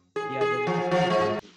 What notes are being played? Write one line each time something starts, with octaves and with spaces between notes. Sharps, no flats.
G#4
G#4
F3
F3
G#3